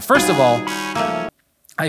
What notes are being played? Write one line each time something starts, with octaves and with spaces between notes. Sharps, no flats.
G3 D#4 F4 F#4 G#4 B4 G#5 B5
C#4 B5 G6
F3 A3 A#3 C#4 E6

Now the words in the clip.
First of all, I